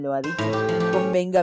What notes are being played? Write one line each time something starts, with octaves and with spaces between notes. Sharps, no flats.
C5
A2
G4
F3
G4
C#4